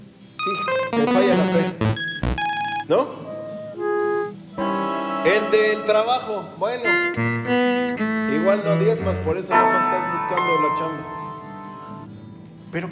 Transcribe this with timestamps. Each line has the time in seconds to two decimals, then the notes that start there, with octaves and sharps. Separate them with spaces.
0.39 D#6
0.68 C5
0.93 A#3
1.07 B3
1.33 F#3
1.81 A2
1.96 G#6
2.22 B1
2.38 G#5
3.25 D#5
3.76 F4 G#4
4.58 D#3 G3 C#4 E4 C5 C#5 E5 B5
6.85 F4
7.16 A#2
7.47 B3
7.98 A3
8.63 E3
8.98 F#2
9.51 A3 B3 D#4 A4
10.37 C6